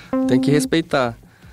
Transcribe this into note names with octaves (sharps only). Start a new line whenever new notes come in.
C4